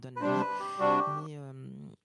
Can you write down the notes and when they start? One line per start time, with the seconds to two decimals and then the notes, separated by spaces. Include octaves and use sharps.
0.16 B4
0.21 C3 G3 D4 C5
0.41 B4
0.60 G4
0.79 C3 G3 D4 F#4
0.99 G4